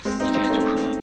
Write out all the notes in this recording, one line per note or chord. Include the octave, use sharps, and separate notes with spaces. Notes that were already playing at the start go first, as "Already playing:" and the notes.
G#3 C4
C4 D#4
C4 D#4
A3 C#4